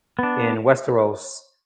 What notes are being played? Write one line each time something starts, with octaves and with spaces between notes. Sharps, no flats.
B3 D4